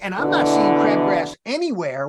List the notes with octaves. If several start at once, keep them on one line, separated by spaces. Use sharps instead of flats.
B2 D3 E3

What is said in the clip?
And I'm not seeing crabgrass anywhere.